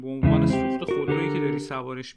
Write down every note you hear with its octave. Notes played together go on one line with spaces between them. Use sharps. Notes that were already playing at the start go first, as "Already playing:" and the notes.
E2 C#3 G#3 E4
C4 G4
F#4 A#4
D3 G4 A4 A#4